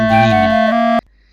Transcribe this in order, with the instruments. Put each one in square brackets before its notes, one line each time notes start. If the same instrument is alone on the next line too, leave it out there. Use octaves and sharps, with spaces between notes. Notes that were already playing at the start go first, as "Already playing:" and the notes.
Already playing: [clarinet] A3
[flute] G5
F#5
F5
D#5
[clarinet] A#3 [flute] E5